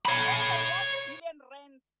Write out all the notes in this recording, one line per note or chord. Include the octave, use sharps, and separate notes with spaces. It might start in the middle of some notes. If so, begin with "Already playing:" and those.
C#5 B5